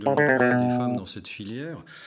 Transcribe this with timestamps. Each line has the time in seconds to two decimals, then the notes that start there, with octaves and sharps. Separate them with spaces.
0.06 C#3
0.17 D3
0.29 C3
0.40 B2
0.51 B2